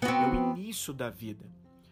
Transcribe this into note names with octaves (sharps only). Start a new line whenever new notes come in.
B3 C4 F#4